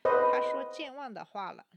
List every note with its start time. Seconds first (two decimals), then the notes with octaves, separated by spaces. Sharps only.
0.05 B4 C5 D#5